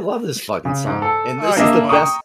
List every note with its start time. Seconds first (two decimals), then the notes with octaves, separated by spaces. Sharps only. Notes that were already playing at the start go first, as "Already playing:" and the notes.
0.65 C#3
0.87 G#2
1.02 A4
1.57 A#3 D4 A#4 D#5 E5
1.89 G5 A#5 C#6 D#6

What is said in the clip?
love this fucking song, and Oh, this you is the would. best